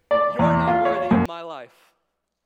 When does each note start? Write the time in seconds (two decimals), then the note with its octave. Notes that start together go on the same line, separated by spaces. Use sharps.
0.11 D5
0.39 E2
0.67 F4
0.85 C#5
1.11 F#2